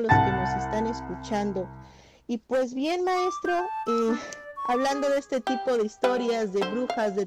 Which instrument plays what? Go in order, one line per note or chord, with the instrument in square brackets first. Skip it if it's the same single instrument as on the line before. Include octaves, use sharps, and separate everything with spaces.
[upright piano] C2 F#5 A5 A6
[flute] D6
G6
A5
E6
D4
D5
C#6
D6
G#4
[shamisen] G4
G3 B4 F#5
D3 C5
F5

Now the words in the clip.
los que nos están escuchando. Y pues bien, maestro, eh, hablando de este tipo de historias, de brujas, de